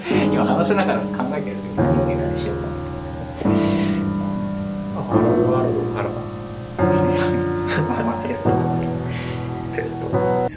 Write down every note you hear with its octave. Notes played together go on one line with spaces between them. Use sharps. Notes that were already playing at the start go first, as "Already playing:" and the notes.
G2 D#3 G#3
D#2 C#3 F3
G#1 G2 E3 A3
A#1 G#2 F3 A3
F#2 D3 F3
E1 E2 B2
B2 F#3 B3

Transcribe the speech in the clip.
今話しながら考えてるんですけど、何をネタにしようかなと思って。まあまあ、ハローワールドからまあまあ、テストはそうです。テスト。テ